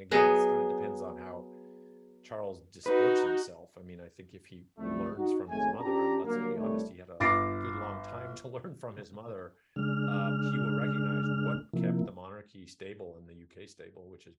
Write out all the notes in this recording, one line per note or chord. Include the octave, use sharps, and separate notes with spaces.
F#3 B3 G#4 D#5
D#4 F#4 B4
C2 D3 F3 G3 A3
D#4 F#4
G#1 G#3 A3 C#4 G#5
C#4 D4 F4 G4 A5 A#5
D3 F#3 G3 A#3
G1 C3 D#3 G3 A3 C#5
G1 D6 A6 A#6 C7 D7
C#3 G#3 D4 F6
C3 F3 A#3 E4